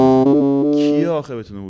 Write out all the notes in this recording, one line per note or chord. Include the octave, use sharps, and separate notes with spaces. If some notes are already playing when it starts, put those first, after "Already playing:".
Already playing: C3
C#3
D3
C#3
D3